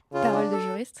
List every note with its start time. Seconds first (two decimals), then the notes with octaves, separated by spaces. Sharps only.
0.13 C#3 F4
0.33 D4
0.53 A4